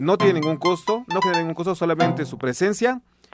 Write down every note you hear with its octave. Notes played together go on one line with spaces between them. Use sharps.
C3 F3 A3 C6
C6
C6
B5
A5
B5
A5
C3 F3 B3 F5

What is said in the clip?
No tiene ningún costo, no tiene ningún costo, solamente su presencia